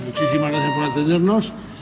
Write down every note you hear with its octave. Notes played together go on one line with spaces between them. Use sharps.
D5
A#5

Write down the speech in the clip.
Muchísimas gracias por atendernos